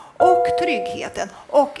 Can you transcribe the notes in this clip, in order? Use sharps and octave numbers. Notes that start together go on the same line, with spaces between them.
B4 F5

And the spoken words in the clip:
och tryggheten och